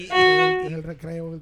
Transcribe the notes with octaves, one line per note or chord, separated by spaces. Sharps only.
F#4